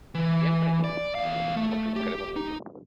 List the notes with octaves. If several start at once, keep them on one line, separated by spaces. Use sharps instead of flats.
E3
D5
E2 F5
A3
G4
D#4